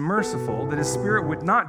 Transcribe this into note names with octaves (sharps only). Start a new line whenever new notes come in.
B3 A4
B2
C2 A4
C2
C2 G4 B4
B2
C2
C2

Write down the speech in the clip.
merciful that his spirit would not